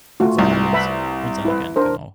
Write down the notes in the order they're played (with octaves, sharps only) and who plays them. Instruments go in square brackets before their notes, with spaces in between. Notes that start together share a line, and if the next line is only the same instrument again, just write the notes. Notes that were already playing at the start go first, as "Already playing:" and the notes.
[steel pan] A3 F4 F#4
[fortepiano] C2
[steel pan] B4 E5 B5
E4 B4
D4 A#4 C5